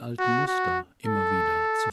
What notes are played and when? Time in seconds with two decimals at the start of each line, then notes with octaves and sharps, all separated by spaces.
0.19 F#4
0.48 F#4
1.06 A4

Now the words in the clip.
alten Muster immer wieder zu